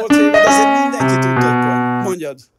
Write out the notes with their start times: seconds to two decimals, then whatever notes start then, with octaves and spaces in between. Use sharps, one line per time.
0.10 D4
0.34 D#5
0.47 C#4
1.00 C3
1.36 B2